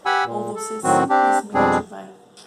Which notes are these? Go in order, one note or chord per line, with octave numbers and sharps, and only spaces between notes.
G4 F#5 G#5 B5 E6
A#2
A4
A2 D#3 F#3 C4 F#4
C4 D4 G4
F2 B2 G3 C4 D4 G#4